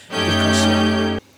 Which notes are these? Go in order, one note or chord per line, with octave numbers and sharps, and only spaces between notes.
F#2 A3 C#4 D#4 G4 G6